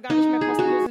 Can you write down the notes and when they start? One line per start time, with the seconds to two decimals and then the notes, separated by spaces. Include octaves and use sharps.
0.10 D#4
0.41 G#4
0.59 F#4